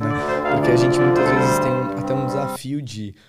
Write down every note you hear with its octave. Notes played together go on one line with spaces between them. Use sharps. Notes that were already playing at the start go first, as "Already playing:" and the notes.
Already playing: D3
D5
D2
C5
D2
F5
F3 D5
D5
D3
D5
D2
C5
A4
G3 C5
G2
G2
C4
G3